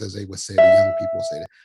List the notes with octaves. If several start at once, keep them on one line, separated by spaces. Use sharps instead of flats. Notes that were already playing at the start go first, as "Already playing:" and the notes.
E5